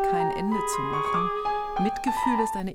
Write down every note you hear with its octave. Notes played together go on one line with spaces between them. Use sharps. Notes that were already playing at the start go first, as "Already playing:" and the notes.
Already playing: G4
A#5
G#4 B5
C6
C#6
C#6
D6
G#5
G5
A5
B5
A#5
A5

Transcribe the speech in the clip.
kein Ende zu machen. Mitgefühl ist eine